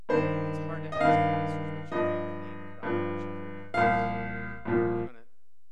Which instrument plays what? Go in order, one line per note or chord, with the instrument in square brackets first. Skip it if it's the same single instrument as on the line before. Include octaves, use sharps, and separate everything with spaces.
[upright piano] G2 D#3 C5
D#5
G2 D#3 F5
G2 F3 D#5
G2 F3
C2 A#2 F3 F5
C2 A#2 F3